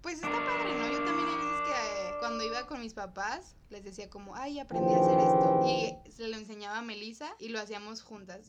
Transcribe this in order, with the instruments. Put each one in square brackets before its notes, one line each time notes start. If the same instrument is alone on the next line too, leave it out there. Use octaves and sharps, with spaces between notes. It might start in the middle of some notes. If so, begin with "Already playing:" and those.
[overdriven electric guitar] D4 A#4
[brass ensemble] A#1 D#2 C#3 E3 F3 G5